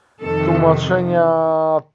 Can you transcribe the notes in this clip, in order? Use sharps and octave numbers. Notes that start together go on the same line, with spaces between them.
F2 C3 D#3 A4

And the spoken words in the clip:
tłumaczenia